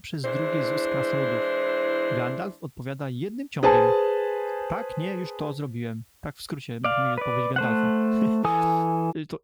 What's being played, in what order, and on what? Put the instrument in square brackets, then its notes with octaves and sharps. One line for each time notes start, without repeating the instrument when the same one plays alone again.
[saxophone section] E3 G#3 D4 E4 C5
[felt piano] G#4 B4 C5 G#5 A5
[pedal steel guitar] D5 F5
B4 D5
A3 C5 F#5
E3 A4 G#5 D#6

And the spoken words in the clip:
przez drugie z ust krasnoludów. Gandalf odpowiada jednym ciągiem. Tak, nie, już to zrobiłem. Tak w skrócie brzmi odpowiedź Gandalfa. to